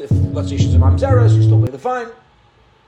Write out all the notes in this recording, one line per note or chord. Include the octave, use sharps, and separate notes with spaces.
F#2
F#2
E2
F#2
A2